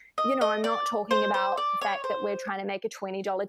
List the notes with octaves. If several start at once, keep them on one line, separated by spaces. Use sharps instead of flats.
D#5
D#5
D5
C5
C5
D5
C#5
C5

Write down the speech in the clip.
you know, I'm not talking about the fact that we're trying to make a $20